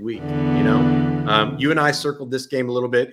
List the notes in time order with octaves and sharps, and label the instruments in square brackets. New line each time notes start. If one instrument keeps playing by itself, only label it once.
[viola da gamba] E2 D3 B3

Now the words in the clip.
week. You know, um, you and I circled this game a little bit.